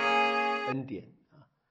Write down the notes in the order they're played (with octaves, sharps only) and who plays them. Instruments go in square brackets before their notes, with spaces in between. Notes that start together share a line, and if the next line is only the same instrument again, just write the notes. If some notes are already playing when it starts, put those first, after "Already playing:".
Already playing: [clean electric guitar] A#3 C#4 [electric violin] G#4